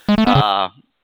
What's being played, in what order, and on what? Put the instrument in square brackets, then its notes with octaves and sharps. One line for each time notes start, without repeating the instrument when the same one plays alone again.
[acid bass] G#3
A3
B3
C#3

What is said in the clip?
Uh,